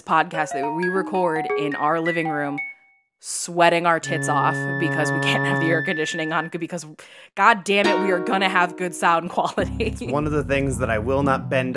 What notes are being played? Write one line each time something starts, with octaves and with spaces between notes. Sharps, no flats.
C#5
F5
A#5
G#6
D#4
A#5
F#5
G#4
A#6
B6
G5
C#7
C#3 A6
D#4 F#4 A#4 A#5
C#2 G#2 G3 C4
A#2
G1 E2
C2 F#2
F2 F3 A#3 C#4
B2 F3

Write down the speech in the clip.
podcast that we record in our living room sweating our tits off because we can't have the air conditioning on because god damn it we are gonna have good sound quality It's one of the things that I will not bend